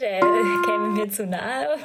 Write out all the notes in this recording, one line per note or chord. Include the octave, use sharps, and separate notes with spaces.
F4